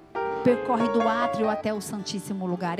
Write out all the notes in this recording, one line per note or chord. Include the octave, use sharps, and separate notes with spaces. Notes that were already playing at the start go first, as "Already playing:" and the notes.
G4 A#4
G#4 C5
A#4 C#5
C#5 F5
C#5 F5
D#5 G5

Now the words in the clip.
percorre do átrio até o Santíssimo Lugar.